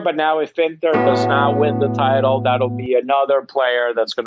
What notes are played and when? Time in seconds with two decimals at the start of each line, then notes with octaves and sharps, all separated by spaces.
0.93 A2 B3 E4 F#4